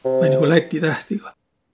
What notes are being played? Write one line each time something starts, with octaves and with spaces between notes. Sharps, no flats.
C3